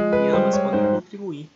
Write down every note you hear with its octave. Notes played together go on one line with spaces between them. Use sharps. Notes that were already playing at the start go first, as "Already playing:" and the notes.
Already playing: F3 G#3
B4
G3 C5
C#5
G#2 C5
C5